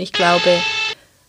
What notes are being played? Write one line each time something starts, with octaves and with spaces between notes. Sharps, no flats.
G#4 A4